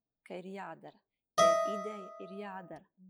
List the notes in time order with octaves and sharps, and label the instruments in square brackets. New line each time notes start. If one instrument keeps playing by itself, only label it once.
[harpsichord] D#5 E5